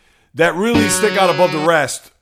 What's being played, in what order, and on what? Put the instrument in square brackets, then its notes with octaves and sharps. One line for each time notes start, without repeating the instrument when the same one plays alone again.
[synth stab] G2 [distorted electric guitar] F#3